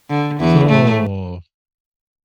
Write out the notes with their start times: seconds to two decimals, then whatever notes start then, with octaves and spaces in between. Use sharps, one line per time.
0.10 D3
0.40 E2 E3
0.70 A2 A3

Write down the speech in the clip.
So.